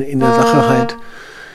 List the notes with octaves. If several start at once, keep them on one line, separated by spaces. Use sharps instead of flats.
A#3